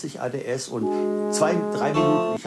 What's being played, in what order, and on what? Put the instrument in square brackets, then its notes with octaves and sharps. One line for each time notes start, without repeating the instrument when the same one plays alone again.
[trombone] G#3 [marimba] D4 F#4 G#5
[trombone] F3 [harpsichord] A3 A4 [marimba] F4 C#6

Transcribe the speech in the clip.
sich ADS und zwei, drei Minuten, ich